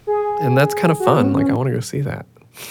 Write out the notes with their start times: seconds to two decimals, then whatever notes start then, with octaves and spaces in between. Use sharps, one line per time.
0.07 G#4
1.00 F#4
1.17 B3
1.24 C#4
1.35 C#4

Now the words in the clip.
And that's kind of fun. Like I want to go see that.